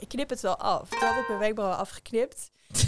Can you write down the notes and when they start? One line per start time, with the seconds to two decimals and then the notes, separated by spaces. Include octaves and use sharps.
0.92 A#4
0.97 C5
1.02 G5
1.06 A#5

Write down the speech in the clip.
Ik knip het wel af. Toen had ik mijn wenkbrauwen afgeknipt.